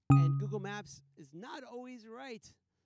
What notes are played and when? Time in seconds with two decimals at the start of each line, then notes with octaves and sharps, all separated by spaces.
0.10 C#3 D#6